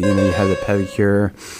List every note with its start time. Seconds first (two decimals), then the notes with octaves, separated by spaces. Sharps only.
0.03 C5 C#5
0.18 C5 C#5
0.31 C#5